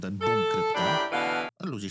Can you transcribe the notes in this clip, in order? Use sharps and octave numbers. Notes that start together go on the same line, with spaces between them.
A4
F#2 A2 D4 G4 G5 B5
B2 D3 E3 F5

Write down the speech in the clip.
ten boom krypto, ludzie